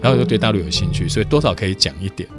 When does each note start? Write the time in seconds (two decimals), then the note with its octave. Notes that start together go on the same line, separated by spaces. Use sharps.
0.02 F3 G3 G#4
0.75 E1 G#2 D3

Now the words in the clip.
然后就对大陆有兴趣，所以多少可以讲一点。